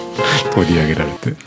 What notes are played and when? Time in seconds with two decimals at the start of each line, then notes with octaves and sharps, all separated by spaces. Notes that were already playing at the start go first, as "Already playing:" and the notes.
Already playing: F3 A#3
0.18 C#3 C5
0.37 B4
0.45 C#3
0.54 A#4
0.72 A#3
0.99 F3